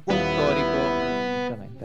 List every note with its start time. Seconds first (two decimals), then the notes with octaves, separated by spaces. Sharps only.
0.10 D#1 B3 E4 F5